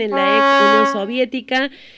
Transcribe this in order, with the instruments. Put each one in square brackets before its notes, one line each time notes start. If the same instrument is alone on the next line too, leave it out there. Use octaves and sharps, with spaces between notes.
[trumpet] C#4